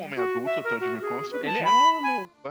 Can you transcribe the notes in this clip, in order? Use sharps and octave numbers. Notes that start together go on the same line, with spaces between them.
F#4
E5
A#4
F#4
G#4
B4
A5
B5
G#5